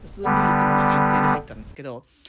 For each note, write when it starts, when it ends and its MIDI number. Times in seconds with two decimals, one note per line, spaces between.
0.25 1.34 50
0.25 1.34 55
0.25 1.34 59